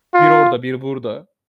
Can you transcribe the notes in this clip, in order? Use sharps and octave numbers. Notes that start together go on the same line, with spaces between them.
F4